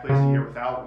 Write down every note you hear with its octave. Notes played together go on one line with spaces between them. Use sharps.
C#3